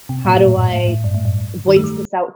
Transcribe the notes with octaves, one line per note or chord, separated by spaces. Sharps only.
C3
A#2
A#2
A2
G2
A2
A2
G2
A2
G2
D#3
A3
G3